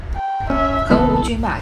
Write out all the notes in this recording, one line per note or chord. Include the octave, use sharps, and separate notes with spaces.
G5
C#4 E5
C#3 E3 B3 A4